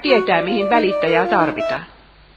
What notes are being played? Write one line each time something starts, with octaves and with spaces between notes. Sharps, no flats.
F#4
D5
F4
D5
D#4
D5
A#4
F4
D#4
E5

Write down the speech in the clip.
tietää, mihin välittäjää tarvitaan.